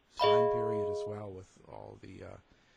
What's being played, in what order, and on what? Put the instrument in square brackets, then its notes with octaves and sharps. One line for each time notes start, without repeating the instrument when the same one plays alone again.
[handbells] G#4 D#5 F5 B5